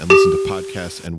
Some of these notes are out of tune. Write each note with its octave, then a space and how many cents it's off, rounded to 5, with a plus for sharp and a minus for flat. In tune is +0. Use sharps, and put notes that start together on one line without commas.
G4 -15 D#6 -40